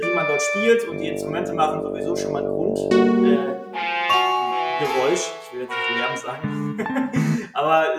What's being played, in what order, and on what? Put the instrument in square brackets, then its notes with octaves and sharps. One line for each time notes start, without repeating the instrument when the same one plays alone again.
[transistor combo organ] D5
[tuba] G1
[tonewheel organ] G3 A#3 [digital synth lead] F#4
[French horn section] F3 [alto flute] G#5
[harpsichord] F#4 D#5 [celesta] C#6 F7
[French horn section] E3
[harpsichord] G#4 A4
[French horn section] C4 F#4 A#4 [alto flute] B5
[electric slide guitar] D3 G#3
C4 A5
D#3 E3 G#3 A3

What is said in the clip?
die man dort spielt und die Instrumente machen sowieso schon mal ein Grund, äh, Geräusch, ich will jetzt nicht Lärm sagen, aber